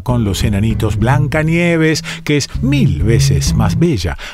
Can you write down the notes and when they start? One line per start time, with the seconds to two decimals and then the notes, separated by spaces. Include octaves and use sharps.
0.09 E2
0.40 F#2
0.70 A2
1.01 B2
1.32 E3
2.55 C#3
3.01 C#3
3.46 E3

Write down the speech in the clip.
con los enanitos Blancanieves, que es mil veces más bella.